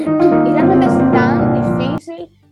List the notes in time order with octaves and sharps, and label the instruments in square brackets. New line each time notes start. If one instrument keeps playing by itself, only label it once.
[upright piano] D#3 D#4
F4
D#3 A#3 D#4
G1 C4 F4
C4
G1 A#3
C4
A#2 A#3
C2
F3